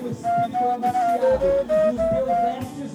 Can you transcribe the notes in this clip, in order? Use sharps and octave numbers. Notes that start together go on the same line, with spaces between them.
F5
F#5
F#5
F#5
F5
C5
C#5
D#5
E5
F5